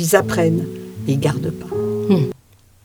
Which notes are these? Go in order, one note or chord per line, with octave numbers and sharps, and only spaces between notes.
A2 A4
F#3 B3
A2
F#3 B3
A2 G#4
F#3 B3